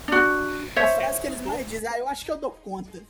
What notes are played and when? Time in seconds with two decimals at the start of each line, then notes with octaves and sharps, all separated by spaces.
0.08 D4 F#4
0.76 C5 C#5 E5